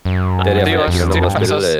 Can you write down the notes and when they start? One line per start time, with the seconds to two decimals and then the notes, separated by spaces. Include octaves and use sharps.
0.05 F#2
0.88 F2
1.02 E2
1.15 F2
1.28 G2
1.37 G#2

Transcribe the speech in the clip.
Nej, Det er derfor, jo jeg også- ikke vil det nå er at spille også-